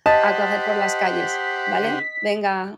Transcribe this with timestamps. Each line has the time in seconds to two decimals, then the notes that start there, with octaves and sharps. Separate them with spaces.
0.06 G4 C5 D#5 F#5 A5 B6